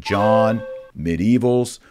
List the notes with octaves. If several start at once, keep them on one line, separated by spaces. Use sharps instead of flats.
A5
C#6
C5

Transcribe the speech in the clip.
John, medievals.